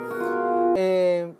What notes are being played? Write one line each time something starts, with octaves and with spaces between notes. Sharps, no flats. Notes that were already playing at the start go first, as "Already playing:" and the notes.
Already playing: B2 G#4 A#4
F#4
F4